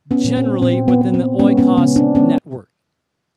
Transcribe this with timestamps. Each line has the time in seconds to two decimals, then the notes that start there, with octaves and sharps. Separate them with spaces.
0.11 B3 C#4
0.24 A#2
0.37 C4
0.62 A#2 C4
0.88 B3
1.01 B3
1.14 C4
1.39 G#3 B3 C#4
1.57 B3 C#4
1.77 C#3 B3 C#4
1.96 C4 D4
2.15 G#3 B3 C#4